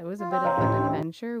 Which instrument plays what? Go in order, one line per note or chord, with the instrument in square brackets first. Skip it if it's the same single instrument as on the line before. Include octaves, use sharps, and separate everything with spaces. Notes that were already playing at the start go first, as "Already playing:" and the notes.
[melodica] F4
C4 C5
[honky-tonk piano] C#5 F5 A#5
A1 D2 A2